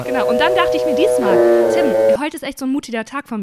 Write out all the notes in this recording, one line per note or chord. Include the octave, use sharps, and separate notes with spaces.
B2
B2
A#2
A2
A2